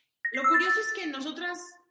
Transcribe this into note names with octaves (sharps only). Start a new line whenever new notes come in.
A#6
C7
E6
A6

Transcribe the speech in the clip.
lo curioso es que nosotras